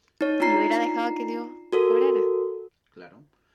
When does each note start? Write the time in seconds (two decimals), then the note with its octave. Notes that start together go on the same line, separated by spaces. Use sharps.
0.21 D#4 C#5
0.40 D4 D#4 F4 A#5 C7
1.72 F#4 A4 A#4